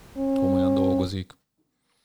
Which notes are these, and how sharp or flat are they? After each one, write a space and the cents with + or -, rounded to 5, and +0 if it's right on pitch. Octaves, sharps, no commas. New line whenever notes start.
C#4 -40